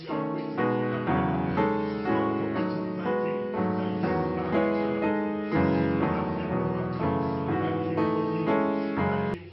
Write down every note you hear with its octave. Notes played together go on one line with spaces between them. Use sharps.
D#3 A3 C#4
B2 G#3 B3 D#4 F#4
E2 C#3 F#3 C#4
G#3 D#4 A4 C#5
A2 G#3 C#4 F#4
F#3 A3 D#4
G#3 B3 F#4 B4
G#2 F#3 A3
E2 D#3 F#3 B3 F#4
G#3 B3 E4 G#4 C#5
G#3 D#4 A4 D#5
F#2 C#3 E3 G#3
E2 D#3 F#3 A3 D#4
E2 B2 F#3
F#2 C#3 E3 A3 E4
G#2 E3 B3 F#4
E3 A3 D#4
G#3 C#4 E4 A4
F#2 C#3 G#3